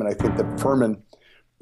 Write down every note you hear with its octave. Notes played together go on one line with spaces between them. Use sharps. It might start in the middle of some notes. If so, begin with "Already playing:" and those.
D#1 A2 F#3 D4